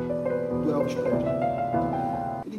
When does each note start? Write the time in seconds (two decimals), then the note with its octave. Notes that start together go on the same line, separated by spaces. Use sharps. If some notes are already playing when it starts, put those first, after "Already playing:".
Already playing: E2 B2 B3 B4
0.10 D5
0.25 C5
0.30 B4
0.50 E2 B2 B3
0.65 B4
0.80 C5
0.96 B4
1.06 C5
1.11 D2 C3 E3 B3 D5
1.26 E5
1.42 F5
1.58 F5
1.73 D2 C3 E3 B3 F5
1.93 G5
2.13 G5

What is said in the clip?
do Elvis Presley. Ele